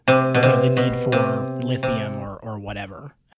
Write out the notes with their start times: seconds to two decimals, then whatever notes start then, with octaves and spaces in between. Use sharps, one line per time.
0.08 C3
0.34 B2
0.43 C3
0.77 B2
1.12 C3
1.83 C3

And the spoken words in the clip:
you know, the need for lithium or or whatever.